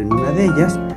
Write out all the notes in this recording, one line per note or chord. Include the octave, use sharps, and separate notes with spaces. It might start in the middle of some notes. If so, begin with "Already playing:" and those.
F3 C#6
C#4
F6
F3